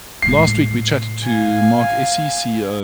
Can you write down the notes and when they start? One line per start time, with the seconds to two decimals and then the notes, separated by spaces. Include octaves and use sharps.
0.22 A2 G#3 C7
1.24 F5 G#5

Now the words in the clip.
Last week we chatted to Mark Essie, CEO